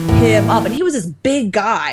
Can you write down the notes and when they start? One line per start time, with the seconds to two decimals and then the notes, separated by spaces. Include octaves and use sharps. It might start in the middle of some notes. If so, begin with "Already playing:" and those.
Already playing: E3
0.09 A2 A#3
0.38 A2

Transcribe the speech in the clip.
him up. And he was this big guy.